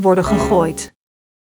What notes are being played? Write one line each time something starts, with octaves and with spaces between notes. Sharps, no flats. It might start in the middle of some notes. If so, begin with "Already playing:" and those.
F#3
D2 C#3 G3 A3
A3
A3
G3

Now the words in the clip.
worden gegooid.